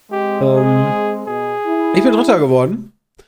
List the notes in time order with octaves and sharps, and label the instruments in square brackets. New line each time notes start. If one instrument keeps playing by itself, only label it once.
[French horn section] G#3 C4 [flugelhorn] G4
[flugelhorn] G#4
[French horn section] B2 [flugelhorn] G#4
[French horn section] E4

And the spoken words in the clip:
Ähm, ich bin Dritter geworden.